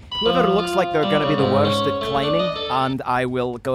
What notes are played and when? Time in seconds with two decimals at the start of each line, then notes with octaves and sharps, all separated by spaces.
0.12 B5
0.26 F3
0.58 F4
1.03 G3
1.23 C#3
1.38 G#2
1.65 C#4
2.01 A3
2.23 D4
2.39 D#5
2.56 A4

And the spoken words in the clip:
whoever looks like they're going to be the worst at climbing, and I will go